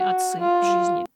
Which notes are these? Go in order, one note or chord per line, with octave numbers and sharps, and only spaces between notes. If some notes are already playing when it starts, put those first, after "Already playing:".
Already playing: F#4
F4